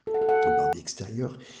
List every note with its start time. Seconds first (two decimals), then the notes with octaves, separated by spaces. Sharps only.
0.07 A4
0.14 F#5
0.22 A4
0.29 F#5